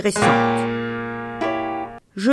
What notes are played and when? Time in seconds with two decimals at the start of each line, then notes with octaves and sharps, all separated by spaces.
0.16 G#3
0.22 A#2 A#3 G4 C#5 G5 B5
1.41 E4 G4 C#5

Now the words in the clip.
récentes. Je